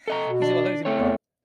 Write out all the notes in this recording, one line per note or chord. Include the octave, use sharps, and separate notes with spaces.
A4 D#5 A#5
B2
D4
A3 C4 C#5
E2